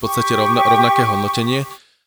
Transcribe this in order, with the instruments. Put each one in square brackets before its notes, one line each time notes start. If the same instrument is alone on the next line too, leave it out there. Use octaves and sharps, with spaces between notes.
[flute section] G4 C#6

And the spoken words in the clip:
podstate rovna, rovnaké hodnotenie.